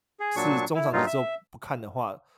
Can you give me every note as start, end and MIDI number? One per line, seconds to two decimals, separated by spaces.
0.20 0.36 68
0.36 0.65 46
0.36 0.65 54
0.36 0.65 62
0.36 0.65 85
0.75 0.90 64
0.93 1.05 43
0.93 1.05 46
0.93 1.05 54
0.93 1.05 63
0.93 1.05 65
1.06 1.35 76